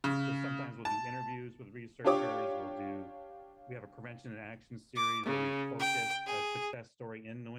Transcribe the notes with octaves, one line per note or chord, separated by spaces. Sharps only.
C#3
A5
D4 F4 G4 C#5 D6
D6
C#3
G5
G#4